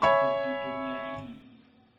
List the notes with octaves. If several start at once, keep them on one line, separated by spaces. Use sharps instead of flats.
C#5 E5 G#5 B5 C#6